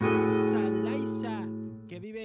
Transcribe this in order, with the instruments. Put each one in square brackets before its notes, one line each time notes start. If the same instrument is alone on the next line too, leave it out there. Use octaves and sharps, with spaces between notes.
[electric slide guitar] A2 F#4 G#4 A4